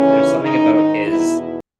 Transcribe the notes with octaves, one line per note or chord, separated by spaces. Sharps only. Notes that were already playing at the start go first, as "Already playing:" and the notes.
Already playing: D#2 C#3 E3 C#4
G#2 D#3 D#4
D#4
E2 B2 E4